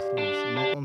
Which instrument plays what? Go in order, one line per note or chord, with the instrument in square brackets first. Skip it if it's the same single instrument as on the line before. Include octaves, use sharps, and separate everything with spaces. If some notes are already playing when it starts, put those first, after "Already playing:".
Already playing: [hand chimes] G4 D5 F5
[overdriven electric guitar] D4
[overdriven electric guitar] D4 [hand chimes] G4 D5 F5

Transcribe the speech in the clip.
строится, но он